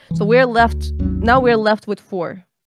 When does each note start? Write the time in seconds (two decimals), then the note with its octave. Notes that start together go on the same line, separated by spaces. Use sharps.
0.11 E3
0.59 D2
0.99 G#1 D#2 F#3 C#4
1.35 D3 F3 C#4